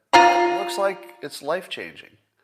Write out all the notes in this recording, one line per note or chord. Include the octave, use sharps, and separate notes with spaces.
F4 F5 A#5